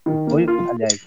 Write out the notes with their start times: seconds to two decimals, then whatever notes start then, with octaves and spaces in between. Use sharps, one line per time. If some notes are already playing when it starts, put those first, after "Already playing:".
0.06 D#3
0.27 A#3
0.48 F4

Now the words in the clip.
que foi, aliás,